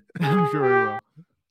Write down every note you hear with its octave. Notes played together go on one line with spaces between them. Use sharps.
G#4
G4